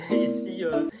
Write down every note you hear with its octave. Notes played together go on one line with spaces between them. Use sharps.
A3 B3 C4 E4 A#4 D5
D4 E4 A4 E5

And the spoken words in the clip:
Et si, euh,